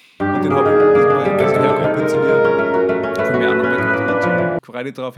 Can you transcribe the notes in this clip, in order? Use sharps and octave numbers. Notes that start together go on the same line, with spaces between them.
G2 G4
F#3
A#3 G#4
D#3
D3
A#3
D4
G3
C3 A4
G#3
C3
D#3
G#3 A#4
F4
G#3
C#4
A3
F#4
A3
C#4
A3 B4
F#4
A4
C#4
A2
A#3
D4
F3
E3